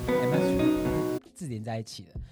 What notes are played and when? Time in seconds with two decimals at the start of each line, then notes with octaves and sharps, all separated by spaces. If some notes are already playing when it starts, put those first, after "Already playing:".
Already playing: B2
0.08 B1 B3
0.33 F#3 C#4
0.59 B1 D#4
0.85 B2